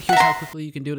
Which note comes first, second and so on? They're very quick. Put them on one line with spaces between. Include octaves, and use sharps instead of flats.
F#5 E5 A#5 C6